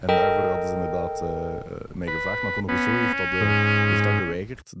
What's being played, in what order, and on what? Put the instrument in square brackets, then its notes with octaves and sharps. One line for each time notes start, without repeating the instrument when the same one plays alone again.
[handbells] A4 A#4 D#5 G5
[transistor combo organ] B4
[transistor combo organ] B3 [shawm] C#4
[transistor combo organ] G#2